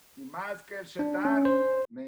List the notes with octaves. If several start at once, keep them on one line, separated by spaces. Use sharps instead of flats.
D4
C#4
C5